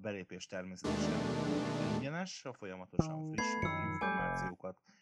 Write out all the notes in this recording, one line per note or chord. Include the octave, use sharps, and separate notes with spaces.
D#2 B2 D#3 G#3 A3 D4
D#3
A3 B3 B5 G#6 C7
F#2 D#3 F3 E6 C#7
G3 A3 G#5 D6 G6
F1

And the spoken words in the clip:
belépés természetesen, mint mindig ingyenes, a folyamatosan frissülő információkat